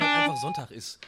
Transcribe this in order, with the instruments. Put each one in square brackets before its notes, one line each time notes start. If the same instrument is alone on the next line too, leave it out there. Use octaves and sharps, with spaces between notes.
[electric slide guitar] D4 [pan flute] G#5